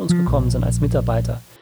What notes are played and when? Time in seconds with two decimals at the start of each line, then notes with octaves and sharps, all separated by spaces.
0.09 F3
0.28 A#1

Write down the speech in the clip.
uns gekommen sind als Mitarbeiter,